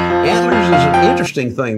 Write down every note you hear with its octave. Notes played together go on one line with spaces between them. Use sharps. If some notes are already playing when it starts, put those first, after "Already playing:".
Already playing: F2
F3
F3
F2 F5
F2 F5
F3 G5